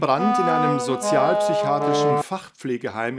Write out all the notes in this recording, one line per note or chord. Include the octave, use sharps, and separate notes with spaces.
B3
G#3
D3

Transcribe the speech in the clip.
Brand in einem sozialpsychiatrischen Fachpflegeheim